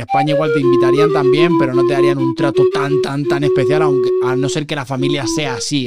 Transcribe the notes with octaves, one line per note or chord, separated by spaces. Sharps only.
G5
C#5
A#4
F4
G#4
G4
F#4
F4
E4
F4
F#4
F4
E4
E4
F#4
G4
F#4
F4
F#4
F4
E4
A#4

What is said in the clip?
España igual te invitarían también, pero no te darían un trato tan, tan, tan especial, aunque a no ser que la familia sea así